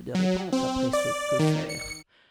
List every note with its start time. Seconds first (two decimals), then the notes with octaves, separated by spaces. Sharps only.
0.15 F#3
0.53 C4
0.93 D5
1.39 D#3
1.69 C#7